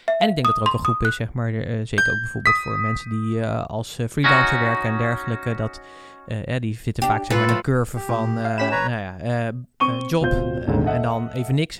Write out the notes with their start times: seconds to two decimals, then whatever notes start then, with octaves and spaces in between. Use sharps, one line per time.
0.08 E5
0.21 F5
0.45 D#6
0.66 C6
0.85 D#6
1.05 F#6
1.98 G6
2.46 D#6 B6
4.24 C#4 D#4 F#4
7.02 D4 G4
7.30 G#2 F4 A4 B4
7.49 A2 F3
7.96 G4
8.09 A#2
8.45 F5
8.58 C#4 G4 B5 B6 E7
8.71 B4 C#5 A#5
9.80 C4 C#6 D#7 G7
10.21 D1 B2 F4 C5 G6
10.67 E1 A1 D#2 G#2 D3 D#3
10.86 A4 D#5 E5 F#5